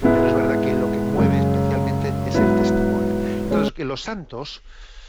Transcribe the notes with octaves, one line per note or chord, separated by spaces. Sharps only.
G#2 G#3 B3 E4
F#2 C#3 G#3
G#2 F#3 B3 E4 B4
G#3 C#4